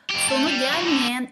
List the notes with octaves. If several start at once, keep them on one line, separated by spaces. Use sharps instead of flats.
F2 G4
A3 A5
G3
D#4 F#4
A2 D3